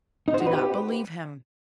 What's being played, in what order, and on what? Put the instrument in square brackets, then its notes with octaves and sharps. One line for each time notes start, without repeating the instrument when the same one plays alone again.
[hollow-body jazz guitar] D#4
C5
F#4
B4
G4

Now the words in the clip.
Do not believe him.